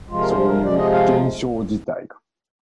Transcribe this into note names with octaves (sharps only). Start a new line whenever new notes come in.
C3 F3 G#3 F4
A#4
C5
C5
A#4
C3 F3 G#3 D5
D#5
F5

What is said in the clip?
そういう現象自体が。